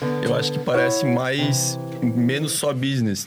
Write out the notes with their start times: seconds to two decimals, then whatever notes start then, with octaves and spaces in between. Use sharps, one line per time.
0.02 D3 B3
0.74 E4 C#5 F#5
1.38 C3 E3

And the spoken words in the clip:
eu acho que parece mais... Menos só business.